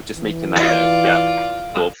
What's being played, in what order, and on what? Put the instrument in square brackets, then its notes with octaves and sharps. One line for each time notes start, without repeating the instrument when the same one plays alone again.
[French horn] E3
[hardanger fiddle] F4 D5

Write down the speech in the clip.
Just making that note. Yeah. Cool.